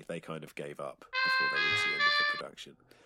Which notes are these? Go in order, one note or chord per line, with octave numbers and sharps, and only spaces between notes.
C5
G#4
D5